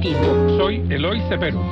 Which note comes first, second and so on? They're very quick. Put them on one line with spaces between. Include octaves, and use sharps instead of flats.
B4 D4 A#4 C#4 G#4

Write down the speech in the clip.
tiempo. Soy Eloy Cepero.